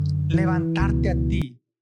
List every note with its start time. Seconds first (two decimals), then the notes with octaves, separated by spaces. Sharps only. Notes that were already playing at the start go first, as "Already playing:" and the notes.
Already playing: F#2 D3
0.34 E3
0.80 C#2 B2